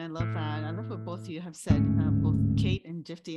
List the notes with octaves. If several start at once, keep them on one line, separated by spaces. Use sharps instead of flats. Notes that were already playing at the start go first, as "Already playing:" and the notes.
A2
D1 G#2 A3 C#4